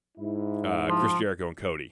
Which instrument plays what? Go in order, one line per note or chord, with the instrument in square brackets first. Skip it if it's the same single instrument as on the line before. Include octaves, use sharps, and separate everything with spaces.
[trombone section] G#2 E4
[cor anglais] F3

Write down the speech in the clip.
uh, Chris Jericho and Cody.